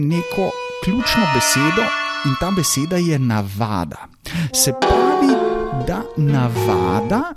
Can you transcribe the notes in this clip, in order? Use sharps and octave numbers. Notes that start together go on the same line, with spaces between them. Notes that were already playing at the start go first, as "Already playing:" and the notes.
B4
D4 D#5 E5 A#5
C#6
C4
E3 G3 G#3 F#4
A3 F4
A#4
F3 A3 G6
G#2 F#4 A#4 G#5 A5 D7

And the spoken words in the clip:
neko ključno besedo, in ta beseda je navada. Se pravi, da navada